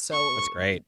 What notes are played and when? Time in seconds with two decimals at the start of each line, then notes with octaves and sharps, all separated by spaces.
0.12 C#6